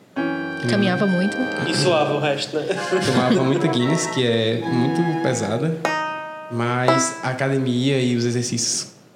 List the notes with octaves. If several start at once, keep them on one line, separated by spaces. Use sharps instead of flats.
F#2 E3 C#4 G5
A1 D#2 G#2
F4 C5 D5 G#5 F#6
D#3 E4
D3 F#3 E4
B2 A3 E5 A#5
E3 B3 E4 G#5
D#4
E4